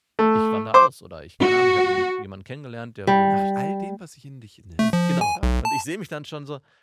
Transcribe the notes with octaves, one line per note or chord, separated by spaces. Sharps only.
A3
C5 D6
F#4
G3
A3
F3
G#5
B1
A5